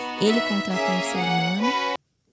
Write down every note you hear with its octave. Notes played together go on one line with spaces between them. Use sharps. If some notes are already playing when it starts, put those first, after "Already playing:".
Already playing: B3 D#4 F#4
E5
A#3 C#4 G#4 E5
F#5
C#4 F#4 B4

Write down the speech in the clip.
Ele contratou um ser humano